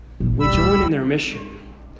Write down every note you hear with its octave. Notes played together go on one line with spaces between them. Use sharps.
A#1 A2
G3 B5 E6
D2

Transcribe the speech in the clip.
we join in their mission.